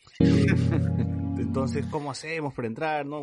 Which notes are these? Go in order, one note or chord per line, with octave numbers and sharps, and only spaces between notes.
F#2 B2 E3 G3 A#3 C#4